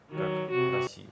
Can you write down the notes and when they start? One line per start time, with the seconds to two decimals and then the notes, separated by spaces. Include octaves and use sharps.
0.10 D#3 F#3
0.51 C3 F#4